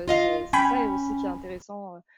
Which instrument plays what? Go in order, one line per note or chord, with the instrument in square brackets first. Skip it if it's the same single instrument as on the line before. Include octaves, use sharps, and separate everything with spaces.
[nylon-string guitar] F4 D#5 F5
[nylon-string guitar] C#4 [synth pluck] G5 G#5 B5